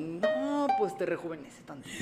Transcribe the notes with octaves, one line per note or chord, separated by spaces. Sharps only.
D#5
G5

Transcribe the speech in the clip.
No, pues te rejuvenece tanto.